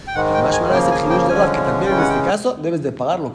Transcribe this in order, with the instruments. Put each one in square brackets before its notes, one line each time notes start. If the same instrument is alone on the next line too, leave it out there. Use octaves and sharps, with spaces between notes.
[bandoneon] G5
G#2 D#3 G#3 F#5
G5
G#5
C#3 F3 A#3 G5
G#5
G5
D3 F3 G#3 C#4 G#5
C#3 E3 G#3 C#4 G5
F#5
G5